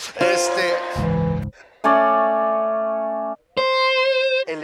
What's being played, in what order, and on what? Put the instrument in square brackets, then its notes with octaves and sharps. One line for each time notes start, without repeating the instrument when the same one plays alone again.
[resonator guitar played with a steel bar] F4 [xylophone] C5
[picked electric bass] F#1 C#2 G#2 [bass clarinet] E3
[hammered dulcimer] A3 C#4 C#5 D5
[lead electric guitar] C5